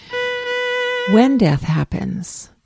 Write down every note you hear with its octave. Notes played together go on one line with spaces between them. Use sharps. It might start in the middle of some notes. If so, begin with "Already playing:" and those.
B4
B4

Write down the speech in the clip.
When death happens,